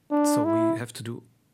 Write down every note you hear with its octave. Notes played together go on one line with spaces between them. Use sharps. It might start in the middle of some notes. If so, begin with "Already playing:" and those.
D4
E4